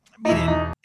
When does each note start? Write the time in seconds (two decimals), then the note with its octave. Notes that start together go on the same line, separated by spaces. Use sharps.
0.25 D#4
0.29 E2 B2 E4
0.48 D#4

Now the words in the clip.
miren,